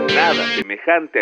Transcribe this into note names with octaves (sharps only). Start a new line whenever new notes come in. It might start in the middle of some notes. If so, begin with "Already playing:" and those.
Already playing: D3 A#3 G4 C5
G3
A#3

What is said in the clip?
nada semejante